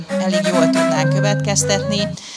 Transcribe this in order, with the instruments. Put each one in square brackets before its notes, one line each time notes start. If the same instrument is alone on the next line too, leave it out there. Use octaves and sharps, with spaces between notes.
[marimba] G3 [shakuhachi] C#5
[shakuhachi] D#5
D#5
[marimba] C4 [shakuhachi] E5
[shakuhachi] E5
[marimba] D3 [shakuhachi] C#5
[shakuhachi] C5
C#5
C5
[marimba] F#2
[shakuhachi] B4
[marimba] F3 [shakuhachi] C#5
[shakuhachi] D#5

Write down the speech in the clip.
elég jól tudnánk következtetni,